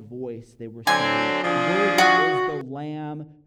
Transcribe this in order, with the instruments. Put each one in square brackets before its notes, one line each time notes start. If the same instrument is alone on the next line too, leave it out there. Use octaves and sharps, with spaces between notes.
[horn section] D3 F#3 C4 [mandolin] G#5
[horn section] F3 D4 G#4
[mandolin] F#4